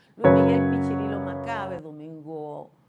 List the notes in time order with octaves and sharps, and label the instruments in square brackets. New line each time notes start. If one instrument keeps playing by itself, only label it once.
[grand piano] F#2 C#3 F#3 B4 C#5